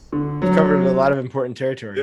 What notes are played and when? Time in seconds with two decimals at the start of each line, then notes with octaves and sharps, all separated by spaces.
0.12 D3
0.42 F#3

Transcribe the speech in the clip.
We've covered a lot of important territory.